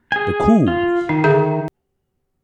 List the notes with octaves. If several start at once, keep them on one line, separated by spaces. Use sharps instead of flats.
G#4 G#5
F4
D#3 D#4
D3 G#4 E5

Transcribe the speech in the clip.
به کوی.